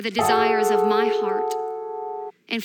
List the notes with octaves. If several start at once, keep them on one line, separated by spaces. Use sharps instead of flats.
F#4 G#4 A4 F#5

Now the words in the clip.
the desires of my heart and